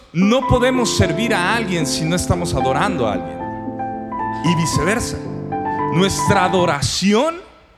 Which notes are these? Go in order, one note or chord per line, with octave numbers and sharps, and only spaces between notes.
C4 D6
B5
D3 C6
F3 C6
D2 E5
C4
D2
C4
C4
F2
C4 G5
C4
C4
A2 A5
C4
G5
A2
B5
A2 A5
A1 B5
B5
C4 C6
D3
G1
D3 G5
A5
D3 B5
D3
B5
A5
G1 G5
A5
C3 B5